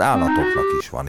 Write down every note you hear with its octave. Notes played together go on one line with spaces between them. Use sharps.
C4
D#4
F#4
G4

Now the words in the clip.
állatoknak is van.